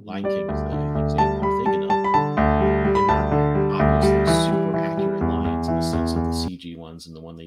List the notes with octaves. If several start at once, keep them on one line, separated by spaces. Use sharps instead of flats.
G3 D5
D2
D3
D2
G3 A5
G3 B5
G3 A5
G3 A5
B5
D3 A5
D2
G3
G3
B5
D2 A5
D3
G3
D2
G3
E3
G3
E3
G3
E2
E2
E3
E2
E2